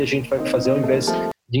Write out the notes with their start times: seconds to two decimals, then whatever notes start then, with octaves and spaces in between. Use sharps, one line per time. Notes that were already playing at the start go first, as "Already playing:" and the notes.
Already playing: D#2 D#3
0.39 D#2 D#3 C4 D#4
0.65 C4 D#4
0.84 A3
0.90 D#2 D#3 G3 A#3
1.07 F3 A3